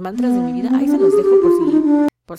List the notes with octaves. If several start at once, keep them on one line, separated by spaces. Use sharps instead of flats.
B3
B3
C4
C#4
D4
G4
G#4
G4
F4
E4
D4
D#4
D4